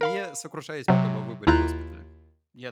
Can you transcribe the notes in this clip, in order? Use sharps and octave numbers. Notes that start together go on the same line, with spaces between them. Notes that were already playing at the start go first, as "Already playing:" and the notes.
A#4 F5 B5
C3 F#3
D#2 E4 F4 A#5 F#6 G6